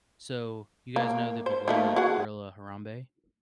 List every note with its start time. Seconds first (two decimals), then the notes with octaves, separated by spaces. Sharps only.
0.96 A#3
1.46 C5
1.68 D#3 A3 A#3
1.96 F#4 G#4 F#5